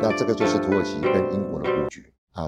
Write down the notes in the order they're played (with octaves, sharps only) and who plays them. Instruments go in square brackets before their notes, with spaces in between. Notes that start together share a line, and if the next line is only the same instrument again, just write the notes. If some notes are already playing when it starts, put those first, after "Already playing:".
Already playing: [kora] G2 F3 A3 E5
D5
G2 F3 A3 A4
B4
B2 G3 C4
B2 G3 C4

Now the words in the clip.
那这个就是土耳其跟英国的布局啊。